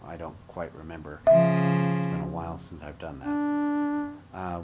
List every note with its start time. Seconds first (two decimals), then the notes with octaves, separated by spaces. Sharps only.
1.27 C#3 F3 E5
3.25 D4